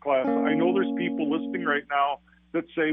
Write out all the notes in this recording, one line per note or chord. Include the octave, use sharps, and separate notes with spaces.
A#3 C#4